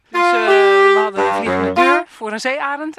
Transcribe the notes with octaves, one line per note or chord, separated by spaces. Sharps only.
F4
G4
G2
F#2
F4